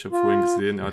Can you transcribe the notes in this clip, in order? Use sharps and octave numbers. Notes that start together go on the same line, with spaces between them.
F4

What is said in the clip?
Ich habe vorhin gesehen, er ja.